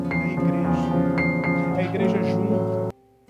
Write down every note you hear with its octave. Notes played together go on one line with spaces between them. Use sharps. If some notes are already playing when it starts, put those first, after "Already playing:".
Already playing: E2 C#3 F3
E2 C7
C#3 F3
E2
C#3 F3
E2 C7
C#3 F3 C7
A1
A2 F#3 A3
A1
A2 F#3 A3